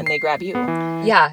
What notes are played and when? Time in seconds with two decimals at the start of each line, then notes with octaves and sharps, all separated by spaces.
0.06 C7
0.55 B3
0.68 E3